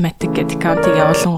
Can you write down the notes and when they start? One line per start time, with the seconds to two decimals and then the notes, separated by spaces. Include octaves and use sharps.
0.21 C#3 E3 A3
0.69 D5
0.77 A#4
0.84 C#5
1.00 D5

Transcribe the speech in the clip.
matic гэдэг аккаунтыг явуулсан